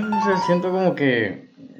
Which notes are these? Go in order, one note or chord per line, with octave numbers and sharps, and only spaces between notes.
F6
A5
C#6
A#5
B5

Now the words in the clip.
o sea, siento como que,